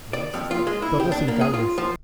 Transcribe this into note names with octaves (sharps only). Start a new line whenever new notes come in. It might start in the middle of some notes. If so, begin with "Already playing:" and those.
D5
F2
F4
G#3
E4
G4
D4
A#3
G#4
F4
F3